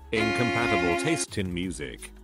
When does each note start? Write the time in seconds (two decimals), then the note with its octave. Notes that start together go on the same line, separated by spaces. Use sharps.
0.15 C#4 F4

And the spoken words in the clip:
Incompatible taste in music.